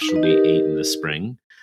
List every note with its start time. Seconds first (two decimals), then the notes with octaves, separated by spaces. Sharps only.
0.01 D#4
0.09 B4
0.16 D#5
0.23 G4
0.30 A#4